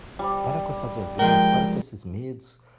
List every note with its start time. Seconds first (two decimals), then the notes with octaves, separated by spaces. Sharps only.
0.19 G3
1.19 F3 G#3 A#4 G5